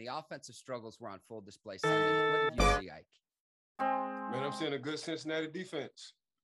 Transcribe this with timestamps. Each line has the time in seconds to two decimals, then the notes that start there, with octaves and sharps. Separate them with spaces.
1.84 D#3 A4
2.58 G1 C#3 G#3 B4 D6
3.79 G#3 C4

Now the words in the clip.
the offensive struggles were on full display Sunday. But what did you see, Ike? Man, I'm seeing a good Cincinnati defense.